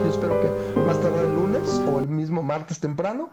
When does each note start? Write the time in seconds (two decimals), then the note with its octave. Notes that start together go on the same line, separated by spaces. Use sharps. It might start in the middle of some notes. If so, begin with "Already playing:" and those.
Already playing: G#2 G3 G#4 C5
0.30 B4 D5
0.76 G#2 D#3 G3 G#4 C5
1.21 G4
1.67 B2 G3 G4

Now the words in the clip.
Yo espero que más tardar el lunes o el mismo martes temprano.